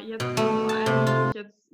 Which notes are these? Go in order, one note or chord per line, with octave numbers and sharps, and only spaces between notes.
B2
A3
A5
C3
F4